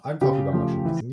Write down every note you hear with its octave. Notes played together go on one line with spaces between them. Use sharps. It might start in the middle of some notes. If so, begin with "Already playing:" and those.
C#3 G4
F3 A3
E3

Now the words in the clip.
Einfach überraschen lassen.